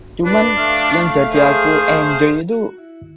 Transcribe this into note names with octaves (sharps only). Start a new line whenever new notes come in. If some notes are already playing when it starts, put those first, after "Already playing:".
D4 B4
A3 F5
G#4 C5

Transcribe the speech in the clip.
Cuman yang jadi aku enjoy itu